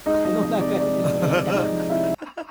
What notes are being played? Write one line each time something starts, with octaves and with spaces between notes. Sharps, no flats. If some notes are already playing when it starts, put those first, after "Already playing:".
G#3 D#4 D#5
F3 D#4 D#5
C3 D#4 D#5
C3 D5
G#3 D5
F3
D5
C3
D5
C3
G#3 D#4 D#5
F3
C3 E4 E5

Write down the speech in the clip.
この流れでそれ言いたく